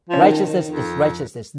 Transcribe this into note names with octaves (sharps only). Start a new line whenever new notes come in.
F3 C#4
D#3 D#4
D#3
F2